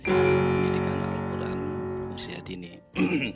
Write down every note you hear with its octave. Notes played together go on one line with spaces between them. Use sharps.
F#1 F#3 D7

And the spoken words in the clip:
ya pendidikan Al-Quran usia dini.